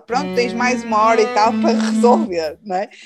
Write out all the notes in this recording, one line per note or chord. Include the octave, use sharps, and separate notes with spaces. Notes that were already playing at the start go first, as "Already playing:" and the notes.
F#3
A#3
B3
A3
A3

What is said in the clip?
pronto, tens mais uma hora e tal para resolver, não é?